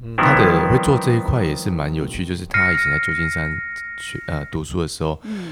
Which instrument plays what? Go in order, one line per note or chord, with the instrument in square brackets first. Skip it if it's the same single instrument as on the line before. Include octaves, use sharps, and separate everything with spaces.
[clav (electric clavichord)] D#3 F3 G3 B3 C4 E4
[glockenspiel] F6 A#6 C7 C#7 D#7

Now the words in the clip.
她的会做这一块也是蛮有趣，就是她以前在旧金山学呃读书的时候，